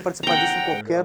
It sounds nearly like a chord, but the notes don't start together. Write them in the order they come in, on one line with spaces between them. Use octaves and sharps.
A#5 G5 F#5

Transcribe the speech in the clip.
participar disso em qualquer